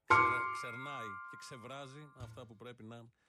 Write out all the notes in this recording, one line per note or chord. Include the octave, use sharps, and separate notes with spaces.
C6 D6 F6 C#7